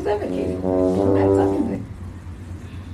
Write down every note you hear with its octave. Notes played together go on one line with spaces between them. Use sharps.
F#2
F#2
G2